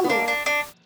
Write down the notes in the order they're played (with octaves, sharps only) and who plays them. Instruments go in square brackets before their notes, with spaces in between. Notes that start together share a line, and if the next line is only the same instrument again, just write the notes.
[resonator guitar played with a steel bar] B3
[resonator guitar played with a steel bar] A#3 [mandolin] D4
[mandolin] D4
D4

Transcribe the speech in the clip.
lua.